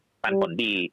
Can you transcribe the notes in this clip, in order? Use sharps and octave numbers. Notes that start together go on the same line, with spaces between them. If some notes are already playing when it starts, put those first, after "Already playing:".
G3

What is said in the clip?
ปันผลดี